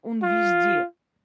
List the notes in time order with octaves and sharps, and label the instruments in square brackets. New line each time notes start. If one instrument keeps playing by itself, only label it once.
[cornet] F4